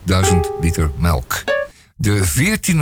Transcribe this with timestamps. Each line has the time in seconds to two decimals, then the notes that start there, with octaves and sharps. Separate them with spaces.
0.23 G4 G#4
1.48 C#5 D5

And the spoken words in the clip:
100.000 liter melk. De